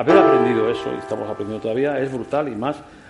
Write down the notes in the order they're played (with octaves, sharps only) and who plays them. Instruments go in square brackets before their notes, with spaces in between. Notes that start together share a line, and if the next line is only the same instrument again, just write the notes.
[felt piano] E4 F4 G4 A4